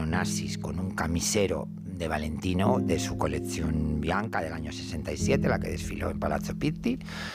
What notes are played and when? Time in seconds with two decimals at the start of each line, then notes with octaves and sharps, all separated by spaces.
0.09 G#2 E3 G#3
2.64 G#2 G3 C4 F4
5.19 G1 F2 E3 G#3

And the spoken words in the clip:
Onassis, con un camisero de Valentino de su colección Bianca del año 67, la que desfiló en Palazzo Pitti.